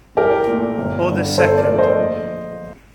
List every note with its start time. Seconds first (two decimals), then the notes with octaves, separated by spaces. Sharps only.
0.17 C2 G4 A#4
0.47 A#2 A3
0.78 G1
1.08 G2 D3
1.37 G1 A4 C5
1.58 A#4 D5
1.68 F2 D3 A3
1.78 C5 D#5
1.98 A#1